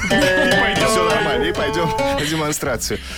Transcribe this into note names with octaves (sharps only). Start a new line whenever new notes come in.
G3
F#3
G3
A#3
A3
G#3
A3
C#4